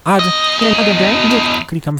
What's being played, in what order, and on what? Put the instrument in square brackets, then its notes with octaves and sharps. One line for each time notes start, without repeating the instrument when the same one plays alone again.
[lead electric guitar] E2 D#5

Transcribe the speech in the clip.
add, klikam